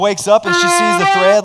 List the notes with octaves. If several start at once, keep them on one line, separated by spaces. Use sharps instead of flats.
F4
G4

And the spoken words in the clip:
wakes up and she sees the thread